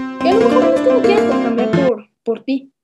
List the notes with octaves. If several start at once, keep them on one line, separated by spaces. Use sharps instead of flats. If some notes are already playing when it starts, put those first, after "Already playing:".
Already playing: C4
C4
C4
A#3
D4
E4
D4
C4
A#3
A#3
C4
A3
F3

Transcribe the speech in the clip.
Y a lo mejor no es que no quiera cambiar por, por ti.